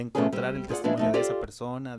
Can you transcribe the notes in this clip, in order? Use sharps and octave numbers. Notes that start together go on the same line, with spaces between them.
C3 F3 A3 B3 C#4 G#4
G3 C4
F4 G#4 B4 D5 F#5
E3 F3 G#3 B3 D4
F3 A3 D#4
F4 G4 A4 C5 D5 F5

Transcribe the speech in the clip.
encontrar el testimonio de esa persona,